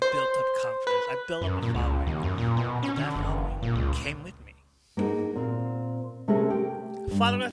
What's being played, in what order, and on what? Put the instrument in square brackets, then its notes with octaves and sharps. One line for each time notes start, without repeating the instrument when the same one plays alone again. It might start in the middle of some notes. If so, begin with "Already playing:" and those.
[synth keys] C5
B4
[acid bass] F#2
A#2
C#2
D#2
F#2
A#2
B2
C#4
D3
F#1
A#2
C#2
[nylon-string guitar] A#3 B3 D#4 F#4 G#4
A#2 C4 F5
C3 A3 C#4 G4 G#4 A#4
G4 G5
G2